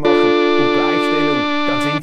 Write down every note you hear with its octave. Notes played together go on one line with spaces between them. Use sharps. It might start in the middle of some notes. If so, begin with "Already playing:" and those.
D4 F4 A4